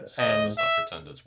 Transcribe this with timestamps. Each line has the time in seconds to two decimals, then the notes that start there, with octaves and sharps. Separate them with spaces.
0.19 D#5
0.57 E5